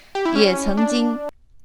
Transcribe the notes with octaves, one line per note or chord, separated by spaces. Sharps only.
G4
E4
C#4
D4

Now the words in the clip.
也曾经。